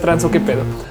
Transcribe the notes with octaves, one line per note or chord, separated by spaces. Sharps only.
A#2
G#3 B3
A#2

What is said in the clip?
trans o qué pedo.